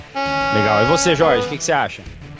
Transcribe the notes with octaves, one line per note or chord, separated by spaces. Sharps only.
C#4
B3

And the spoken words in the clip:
Legal. E você, Jorge, o que, que, você acha?